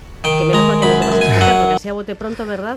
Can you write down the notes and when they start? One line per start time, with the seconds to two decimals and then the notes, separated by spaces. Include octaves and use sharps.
0.24 D#3 G5
0.53 G#3 A#5
0.82 F#2 B5
1.02 A5
1.12 F#2
1.21 G#5
1.41 F#3 F#5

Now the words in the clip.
Que menos mal que nos lo vas a explicar, porque así a bote pronto, ¿verdad?